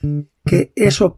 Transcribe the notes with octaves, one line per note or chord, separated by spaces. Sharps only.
D3
D3
C#3
C#3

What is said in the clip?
que eso